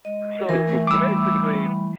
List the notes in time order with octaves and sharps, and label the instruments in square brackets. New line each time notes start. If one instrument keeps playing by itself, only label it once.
[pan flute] G#3 [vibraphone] D#5
[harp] E3 [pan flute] F#4 [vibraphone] A#4
[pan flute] A3
[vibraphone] G3 B5 [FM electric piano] D6 E6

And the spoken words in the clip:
So basically,